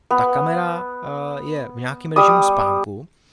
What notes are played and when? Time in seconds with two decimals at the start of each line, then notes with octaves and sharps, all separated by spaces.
0.11 B3
2.16 G3 D#6